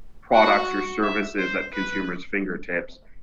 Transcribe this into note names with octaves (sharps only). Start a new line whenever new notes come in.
F#4 F#5
E5
C5
B4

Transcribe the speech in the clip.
products or services at consumers' fingertips